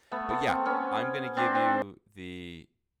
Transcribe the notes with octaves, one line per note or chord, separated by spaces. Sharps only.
A3 B3
A3 B3
A#3 C4
B3 C#4
C4 D4
C4 D4